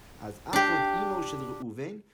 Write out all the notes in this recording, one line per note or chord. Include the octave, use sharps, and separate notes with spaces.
D4 G4